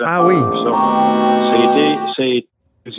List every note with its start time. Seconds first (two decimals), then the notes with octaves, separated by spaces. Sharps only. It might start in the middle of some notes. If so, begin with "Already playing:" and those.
0.19 A#1 D#3 A3 C4 F5 F#5 D6
0.72 B2 F#4 G4 G5 A#5 C#6